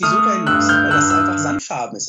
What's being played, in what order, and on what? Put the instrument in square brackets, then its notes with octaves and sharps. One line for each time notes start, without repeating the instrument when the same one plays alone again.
[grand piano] A3 D#6 F6
G2 E6 F#6
F6 G6
G2 E6 F#6
E6